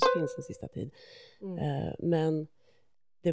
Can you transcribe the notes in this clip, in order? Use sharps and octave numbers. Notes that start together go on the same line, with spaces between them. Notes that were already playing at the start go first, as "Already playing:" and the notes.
B4 C5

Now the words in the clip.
finns en sista tid. Mm. Eh, Men det